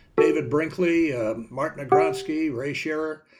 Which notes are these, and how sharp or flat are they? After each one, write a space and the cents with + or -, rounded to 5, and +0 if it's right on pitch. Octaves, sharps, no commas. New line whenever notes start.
F#4 +0 A4 +0
G4 -10 F#5 +0